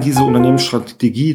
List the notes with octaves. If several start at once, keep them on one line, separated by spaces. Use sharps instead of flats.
G#5
A4
F4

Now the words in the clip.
diese Unternehmensstrategie